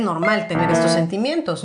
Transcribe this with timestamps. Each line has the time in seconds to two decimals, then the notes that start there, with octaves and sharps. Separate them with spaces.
0.23 E5 C7
0.55 B1 A5
0.71 E3 A#3 E5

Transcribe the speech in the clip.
normal tener estos sentimientos,